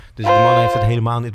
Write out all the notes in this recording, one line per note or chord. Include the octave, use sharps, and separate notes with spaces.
F4 C5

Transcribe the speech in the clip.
Dus de man heeft het helemaal niet.